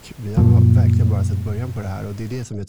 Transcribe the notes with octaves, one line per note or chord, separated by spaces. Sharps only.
F#2 A#2 F3